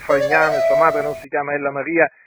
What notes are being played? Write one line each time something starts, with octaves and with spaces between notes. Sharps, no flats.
C#5
D5
F#5
D#5
E5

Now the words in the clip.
falegname, sua madre non si chiama Ella Maria,